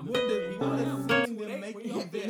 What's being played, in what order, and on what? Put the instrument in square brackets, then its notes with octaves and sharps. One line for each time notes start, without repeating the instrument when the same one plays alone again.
[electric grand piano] B4 D#7 [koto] D#5
[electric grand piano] C3 C#4 A4
[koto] A#3 C#5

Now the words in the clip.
What does He why does seeing them eight make you?